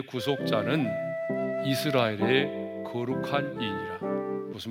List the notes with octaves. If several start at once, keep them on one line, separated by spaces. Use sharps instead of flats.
C5
C2 C3 E3 D5
G5
E5
C2 C3 G3
G2 G3 E4 A4 C5 G5
E5
E2 C3 G3 E4 C5
A4
C2 C3 G3 D4 G4 A4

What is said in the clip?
구속자는 이스라엘의 거룩한 이인이라. 무슨